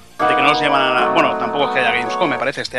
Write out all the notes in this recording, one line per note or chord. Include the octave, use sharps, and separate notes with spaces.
A#3 D#4 B4 F#5
F#3 A3 C4
B3
C#5